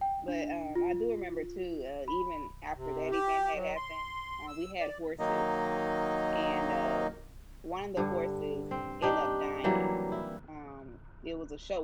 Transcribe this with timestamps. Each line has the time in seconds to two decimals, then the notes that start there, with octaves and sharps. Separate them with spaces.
0.01 G5
0.28 D4
0.75 F4
2.08 B5
2.76 C3
3.11 G4
3.55 F#3
3.76 C6
4.48 E6
4.80 D5
5.19 D#3 F#3 A#3 D#4 D#5
7.97 G2 D3
8.71 C4
9.02 D4 D#4 G4
9.64 E3 F#3 G3 A#3
10.12 E4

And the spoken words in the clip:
But um, I do remember too, uh, even after that event had happened, uh, we had horses and um, one of the horses ended up dying. Um, it was a show.